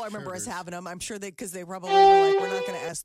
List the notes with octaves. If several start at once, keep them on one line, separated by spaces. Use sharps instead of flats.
G4
B4